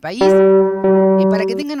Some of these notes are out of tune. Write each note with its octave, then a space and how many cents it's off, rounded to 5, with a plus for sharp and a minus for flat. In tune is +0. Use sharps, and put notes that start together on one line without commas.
G3 -30
G3 -40